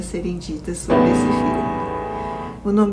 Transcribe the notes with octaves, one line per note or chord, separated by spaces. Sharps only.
E2 A2 D#3 G3 B3 C#4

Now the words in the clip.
serem ditas sobre esse filme. O nome